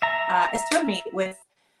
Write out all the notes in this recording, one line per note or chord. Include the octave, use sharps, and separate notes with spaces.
E5 A#5